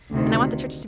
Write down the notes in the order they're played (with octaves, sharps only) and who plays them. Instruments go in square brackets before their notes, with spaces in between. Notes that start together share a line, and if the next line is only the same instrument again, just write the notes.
[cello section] D2 C3 D#3